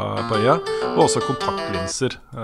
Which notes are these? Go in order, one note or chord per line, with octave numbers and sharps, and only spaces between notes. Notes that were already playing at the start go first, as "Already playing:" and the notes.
A#2
G4
A4
B1
A4
D4
G3
E3
E3